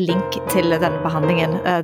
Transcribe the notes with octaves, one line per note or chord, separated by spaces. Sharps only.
F1 A#4 C5
D#2 D#3 B4 C#5
F1 B4 C#5
C#5
D#2 D#3 A#4 C5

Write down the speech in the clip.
link til denne behandlingen. Eh,